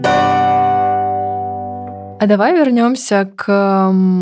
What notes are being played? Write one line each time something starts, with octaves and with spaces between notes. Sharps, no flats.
G2 D5 F#5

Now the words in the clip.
А давай вернемся к